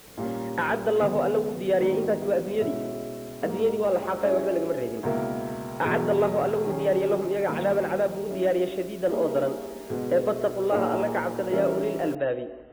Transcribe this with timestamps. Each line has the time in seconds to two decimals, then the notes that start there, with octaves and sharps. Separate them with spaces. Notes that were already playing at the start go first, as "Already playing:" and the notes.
0.17 A#2 G3 A#3 C#4
0.99 D#2 C#3 G3 B3
1.79 G#2 D#3 G3 B3 D#4
2.61 B2 G#3 C#4 E4
3.42 G#2 G3 A#3
4.23 G3 C#4 E4 G#4 C#5
5.03 C#2 B2 A#3 E4 A#4
5.84 E2 B2 G#3
6.66 D#3 G3 C#4 G#4
7.48 G2 D#3 A#3
8.28 G3 C#4 E4
9.09 G3 A#3 E4 G#4
9.90 B2 G#3 B3
10.71 A#2 A#3 D#4 G#4 C#5
11.52 E3 G3 C#4 E4 A#4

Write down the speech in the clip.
Acadda allaahu alla wuu diyaariyey intaasi waa adduunyadii. Adduunyadii waa la xaaqay waxba lagama reebin acadda allaahu alla wuu diyaariyey lahum iyaga cadaaban cadaab buu u diyaariyey shadiidan oo daran ee fattaqu llaha alla ka cabsada yaa ulil albaabi